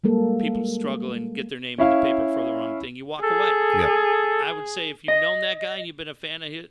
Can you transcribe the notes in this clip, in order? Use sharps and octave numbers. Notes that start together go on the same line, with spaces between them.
G3 G#3 A#3 A4
C#4 E4 F5
G#4 A4
D#5